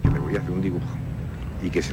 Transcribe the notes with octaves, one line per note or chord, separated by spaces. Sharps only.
B2 D3 E3 C4